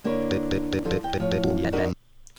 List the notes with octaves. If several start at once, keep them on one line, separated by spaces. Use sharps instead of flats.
D3 A#3 D4 E4 B4 C#5
D3 F3 A4
E2 G5
A2 F3 C#5
D4 D#4 F#4 A#4 B4 D#5